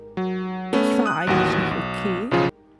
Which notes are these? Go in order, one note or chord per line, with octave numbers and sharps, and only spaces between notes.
F#3
A3 B3 C#4
D#6 F#6
A1 D#2 F#4
B1
B1 C#3 F3 F4 G#4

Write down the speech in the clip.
ich war eigentlich nicht okay